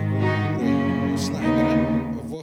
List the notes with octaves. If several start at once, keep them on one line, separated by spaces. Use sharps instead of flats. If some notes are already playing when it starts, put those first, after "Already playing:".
Already playing: G#2 D#3
D#4 F#4
F#2 C#3 A#3 C#4
D#2 C#3 B3 D#4